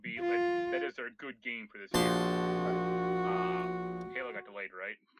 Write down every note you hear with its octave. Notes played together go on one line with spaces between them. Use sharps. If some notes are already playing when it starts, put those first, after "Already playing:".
F4
A#1 F#4 A5 C6